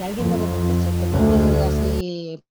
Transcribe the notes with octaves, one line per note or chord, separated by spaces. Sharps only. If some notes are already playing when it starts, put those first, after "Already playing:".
F2
D2